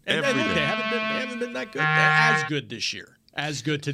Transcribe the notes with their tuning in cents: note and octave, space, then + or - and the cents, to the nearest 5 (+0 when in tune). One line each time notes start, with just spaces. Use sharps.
A3 -10
D#3 -10